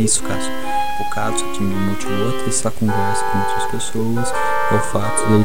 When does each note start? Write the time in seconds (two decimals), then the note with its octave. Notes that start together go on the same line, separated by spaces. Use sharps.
0.20 C4 E4
0.65 G#5
1.21 C#4 F4
1.73 D#4
2.02 C4 G4
2.88 G4 A4 B4 G#5
4.16 C4 B4
4.33 A4 A#4 C5 D5
5.02 C#4 D#4 A#4 A#5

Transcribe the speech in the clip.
isso o caso. O caso que me motivou a ter essa conversa com outras pessoas é o fato dele